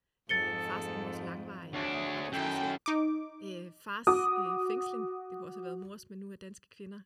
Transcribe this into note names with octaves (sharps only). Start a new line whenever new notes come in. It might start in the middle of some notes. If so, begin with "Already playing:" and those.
F2 G#2 G#4 A4 A6 C#7 G7
D2 D4 G#4 C#5
F#2 D#3 E4 A4 G5
D#4 D6
F#4 D6 D#6